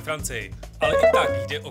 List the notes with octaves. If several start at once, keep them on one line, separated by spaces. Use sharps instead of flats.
D#5
C#5
E5
C5
C#5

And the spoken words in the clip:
Francii, ale i tak jde o